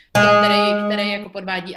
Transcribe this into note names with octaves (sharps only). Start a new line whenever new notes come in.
G#3